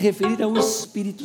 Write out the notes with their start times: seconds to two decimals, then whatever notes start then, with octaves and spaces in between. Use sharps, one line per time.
0.23 F#4 F5 G#5
0.55 A3 C4 D#4 G#4 A4